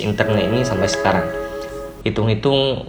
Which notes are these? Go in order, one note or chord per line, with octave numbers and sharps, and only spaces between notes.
E4 G#4 C#5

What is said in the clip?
internet ini sampai sekarang? Hitung-hitung